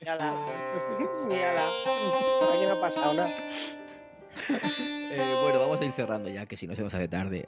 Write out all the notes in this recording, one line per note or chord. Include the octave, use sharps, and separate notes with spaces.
D3
C3
C3
A#3
C4
C4
D#4
D#4
D#4
D4
D4
C4